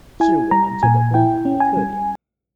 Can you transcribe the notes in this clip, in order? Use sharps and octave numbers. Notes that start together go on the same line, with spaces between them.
E4 G#5
G3 A#5
A#2 G#5
E4 G5
C#4
G#5
G3